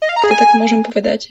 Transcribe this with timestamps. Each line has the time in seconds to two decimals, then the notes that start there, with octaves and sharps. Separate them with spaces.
0.02 D#5
0.09 F5
0.16 A#5
0.24 G#4
0.31 G#5